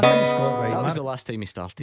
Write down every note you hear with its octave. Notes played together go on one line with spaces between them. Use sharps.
C#3 B3 D#5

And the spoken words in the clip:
I think Scott Wright. that was the last time he started.